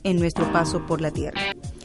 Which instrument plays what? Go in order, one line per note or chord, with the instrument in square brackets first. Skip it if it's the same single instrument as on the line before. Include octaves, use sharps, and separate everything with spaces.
[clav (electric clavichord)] G#1 D#2
[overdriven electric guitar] G3